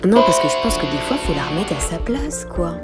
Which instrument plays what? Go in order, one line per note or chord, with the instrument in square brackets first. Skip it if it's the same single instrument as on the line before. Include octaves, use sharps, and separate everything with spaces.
[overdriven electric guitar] D4 F#4 [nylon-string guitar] C5 [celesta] E5 B5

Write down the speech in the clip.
Non, parce que je pense que des fois, faut la remettre à sa place, quoi.